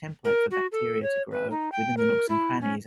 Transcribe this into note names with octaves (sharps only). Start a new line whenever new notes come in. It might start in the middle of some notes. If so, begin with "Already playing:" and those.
A#4
F#4
A4
C#5
B4
D#4
G5
A#4
E4
C#4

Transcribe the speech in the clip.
template for bacteria to grow within the nooks and crannies.